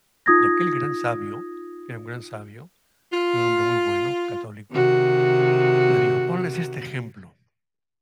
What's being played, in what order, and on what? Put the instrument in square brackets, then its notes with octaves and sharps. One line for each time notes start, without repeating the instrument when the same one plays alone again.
[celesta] D#4 F4 D#6 G#6 A#6
[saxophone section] F4
[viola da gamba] C3 D#3 F#4